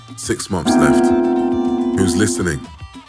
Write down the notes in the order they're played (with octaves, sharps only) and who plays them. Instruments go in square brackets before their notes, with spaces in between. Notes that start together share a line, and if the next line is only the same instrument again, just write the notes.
[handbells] A3 B3 C4 D#4 F4 G5